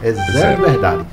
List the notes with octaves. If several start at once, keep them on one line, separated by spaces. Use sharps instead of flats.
G5
G4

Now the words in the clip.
É zero, zero de verdade.